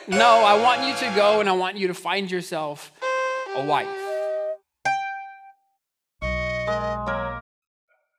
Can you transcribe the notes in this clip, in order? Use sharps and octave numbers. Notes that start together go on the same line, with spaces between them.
E3 A3 C#5 F5 F#5 G#5
C5
G4
D#5
G5
B1 D#5 C#6
G#3 A#4
F#3 A#3 A#4